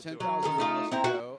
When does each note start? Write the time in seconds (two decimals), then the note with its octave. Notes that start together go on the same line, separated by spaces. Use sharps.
0.20 F#3
0.43 D#3 F3 A4 A#4
0.58 A3 D#4 F4
0.91 C4 E4 G5 A#5
1.04 F#4 E5